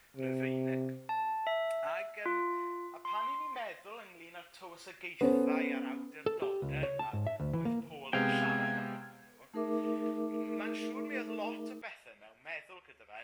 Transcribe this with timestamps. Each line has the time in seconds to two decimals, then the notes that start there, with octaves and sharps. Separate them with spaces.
0.17 C3
1.09 A5
1.47 E5
2.26 F4
3.05 C6
5.21 B3 C#4 A4 C5
6.26 A4
6.42 G4
6.62 C#2
6.83 C#5
6.99 A5
7.13 G#2
7.27 E5
7.40 D2
7.53 E3
7.65 A#3
8.13 C3 G#3 B3 F5 G5 G#6
9.54 A3 D#4 G#4 A#4 E5 D6